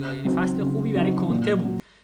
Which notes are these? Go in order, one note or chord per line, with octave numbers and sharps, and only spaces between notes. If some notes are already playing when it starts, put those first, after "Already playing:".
Already playing: C#3
F#3 C4 D#4 F#4
C#3
F#3 C4 D#4 F#4
A#2
F#3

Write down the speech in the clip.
یعنی فصل خوبی برای کنته بود